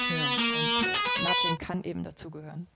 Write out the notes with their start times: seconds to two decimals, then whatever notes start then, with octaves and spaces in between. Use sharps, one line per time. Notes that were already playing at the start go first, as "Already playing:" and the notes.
Already playing: B3
0.38 A#3
0.83 F#4
0.94 G#4
1.05 B4
1.16 C#5
1.28 B4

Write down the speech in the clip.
Ja. Und äh, Nudging kann eben dazugehören.